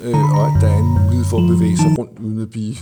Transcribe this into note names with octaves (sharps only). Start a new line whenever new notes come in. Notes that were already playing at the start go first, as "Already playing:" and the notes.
D3 A#5
B5
A#5
F#2
F#2
F3
D#3 A5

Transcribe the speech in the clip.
øh, og at der er en mulighed for at bevæge sig rundt uden at blive